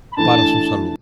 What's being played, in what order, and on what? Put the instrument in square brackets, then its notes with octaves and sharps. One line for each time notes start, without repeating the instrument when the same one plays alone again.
[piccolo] B5
[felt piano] E3 A3 D4 [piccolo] A5